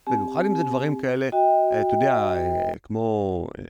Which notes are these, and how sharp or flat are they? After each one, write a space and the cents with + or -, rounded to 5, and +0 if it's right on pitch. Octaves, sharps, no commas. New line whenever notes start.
C4 +0 G4 +25 G#5 +45
F#4 +0 D#5 +30 G5 +25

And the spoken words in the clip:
במיוחד אם זה דברים כאלה, אה, אתה יודע, אה, כמו